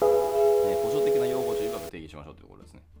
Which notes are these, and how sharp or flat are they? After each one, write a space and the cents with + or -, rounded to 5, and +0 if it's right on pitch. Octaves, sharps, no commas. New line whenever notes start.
G#4 +0 B4 +0 E5 +40